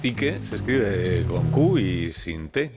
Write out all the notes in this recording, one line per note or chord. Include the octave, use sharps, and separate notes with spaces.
G#1
G1
B2 D3
F1 B2
B2 D#3
B1